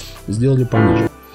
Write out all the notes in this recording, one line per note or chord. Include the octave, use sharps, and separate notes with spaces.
A2 E3 G3 C#4 F4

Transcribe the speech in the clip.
сделали пониже.